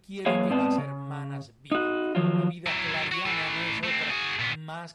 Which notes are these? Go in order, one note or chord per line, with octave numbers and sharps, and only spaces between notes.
E2 F#3 A#3 G#4 C#5 F5
G#2 B3 C4 D5 A5
C#3
D#4 F#4
D#3 F3 F#3 F4
F#3 E4
F#4 C#5
E3 A3
A3 C4
F#4 G#4
A#2 B3